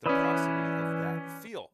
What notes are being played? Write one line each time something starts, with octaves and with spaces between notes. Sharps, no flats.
E3 C#4 B4 D5 B5 D#6